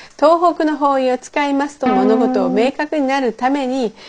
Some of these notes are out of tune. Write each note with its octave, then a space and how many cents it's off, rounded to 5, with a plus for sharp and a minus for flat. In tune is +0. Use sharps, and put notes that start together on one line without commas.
C4 -40